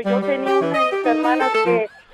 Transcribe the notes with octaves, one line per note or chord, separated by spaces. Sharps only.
G3
G3
G4
E3
D#5
G4
D#4
D#4
A4
A4
F3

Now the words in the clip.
Yo tenía una de mis hermanas que